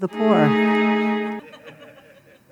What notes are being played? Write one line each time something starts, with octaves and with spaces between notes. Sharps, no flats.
A3 D#4 G#4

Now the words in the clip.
the poor.